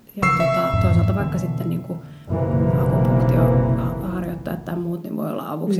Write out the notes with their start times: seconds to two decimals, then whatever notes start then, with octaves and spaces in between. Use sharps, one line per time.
0.22 C#3 F3 C#6 E6 C7
0.40 C3 E5
0.73 F2 G#2 F3
1.19 B2 D3 E3
2.28 F#1 B1 C3 E3 A#3